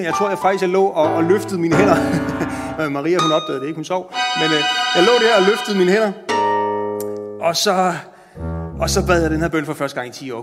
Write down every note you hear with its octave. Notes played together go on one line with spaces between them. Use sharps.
G5 A5 D6
B5
A2 E4 G4 F#5
G1 D2 C3 C#4 D4
D#6
F#5 B5 D#6 F#6 G6
G#2 A4 D5 A#5
E2
C#2